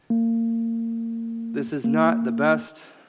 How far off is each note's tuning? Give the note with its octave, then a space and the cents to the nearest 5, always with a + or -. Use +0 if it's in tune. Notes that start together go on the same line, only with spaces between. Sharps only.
A#3 -30
A#3 -20